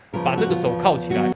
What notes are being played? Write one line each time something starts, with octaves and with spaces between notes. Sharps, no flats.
E2 C#3 F3 A#4
A4
F#4
F4
E2 C#3 F3
D#3 F#3 B3 F#4